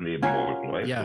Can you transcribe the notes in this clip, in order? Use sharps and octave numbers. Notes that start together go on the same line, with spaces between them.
A#3 C#4 F4 F#4 G#5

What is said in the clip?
nehmen wollten, weißt ja.